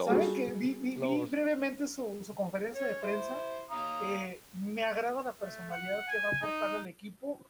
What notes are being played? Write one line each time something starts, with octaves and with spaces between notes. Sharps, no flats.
G3 F#4 G#4 A4
C#4 C#5
E4 C5
F5 A#5 D#6
A3
F#5
G#5
D#4